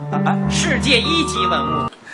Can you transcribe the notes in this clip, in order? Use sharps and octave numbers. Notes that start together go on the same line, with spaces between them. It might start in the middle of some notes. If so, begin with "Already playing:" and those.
Already playing: D3
G3
D#2
D#2
F#3 D6
A#3 D#6
C3 D6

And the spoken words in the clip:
啊啊！世界一级文物，